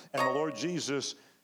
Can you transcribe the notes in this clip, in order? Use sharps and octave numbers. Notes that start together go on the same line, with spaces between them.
C#5 D#5 A#5